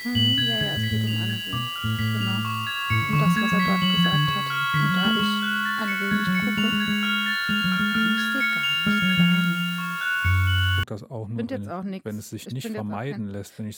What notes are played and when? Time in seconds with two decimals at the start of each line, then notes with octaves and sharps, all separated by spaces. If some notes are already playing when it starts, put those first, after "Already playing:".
Already playing: B6
0.15 A2 F#7
0.38 B2 G#6
0.61 C#3 G#6
0.76 A2
0.83 B6
0.91 A2
1.07 F7
1.30 G#6
1.53 B2 D6
1.76 F6
1.84 A2
1.99 A2 B6
2.21 F7
2.45 C#6
2.67 G#6
2.90 A2 C#7
3.02 C#3
3.13 D3 C#6
3.25 F3
3.36 A3 G#6
3.52 F#3
3.59 B6
3.67 F#3
3.82 F#3 F#7
3.97 F3
4.04 G#6
4.12 D3
4.27 C#3 C#6
4.50 F6
4.74 D3 B6
4.89 F#3
4.97 F#7
5.05 A3
5.19 G#3 C#6
5.42 F#6
5.65 A6
5.88 C#7
6.11 G#3 G#6
6.27 F#3
6.35 C#7
6.42 G#3
6.57 G#3 F7
6.72 G#3
6.80 G#6
6.88 G#3
7.03 F6
7.26 A6
7.49 G#3 F7
7.64 F#3
7.72 F6
7.79 G#3
7.95 A3 F6
8.18 G#6
8.40 C#7
8.63 F7
8.86 G#3 F6
9.02 F#3
9.10 G#6
9.17 F3
9.32 C#7
9.55 F7
9.78 C#6
10.01 F#6
10.24 F#2 C#7
10.47 F#7